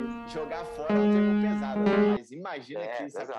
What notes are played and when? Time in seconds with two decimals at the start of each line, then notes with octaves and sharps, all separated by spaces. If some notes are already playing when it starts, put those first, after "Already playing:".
Already playing: A#3
0.89 G#3
1.76 G#3
1.86 G3
1.93 G#3